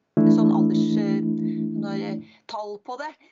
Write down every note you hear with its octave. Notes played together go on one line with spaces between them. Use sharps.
E3 A3 D4 E4